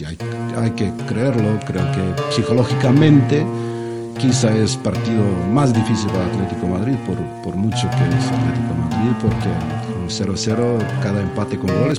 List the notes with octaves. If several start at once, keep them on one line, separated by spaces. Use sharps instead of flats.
A#2
C#3
C#3
C#3
D3
D3
C3
A#2
A#2
A#2
C3
C3
A#2
A2
A2
A#2
A#2
B2
C3
A#2
B2
A#2
A2
A#2
F#2
A#2
A2
G2
C#3
C3
D#3